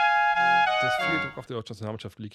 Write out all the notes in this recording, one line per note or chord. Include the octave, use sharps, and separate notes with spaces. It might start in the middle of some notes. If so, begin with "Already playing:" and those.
Already playing: F5 G#5
C3 F3 F5 G#5
D#5 F#5
F#2 D#3 F#3 C#5 F5